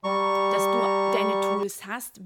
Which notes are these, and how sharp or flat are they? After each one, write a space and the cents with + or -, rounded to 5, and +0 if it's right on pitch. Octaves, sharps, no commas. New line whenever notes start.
G3 +0 A#5 -15 C#6 +0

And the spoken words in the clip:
dass du deine Tools hast.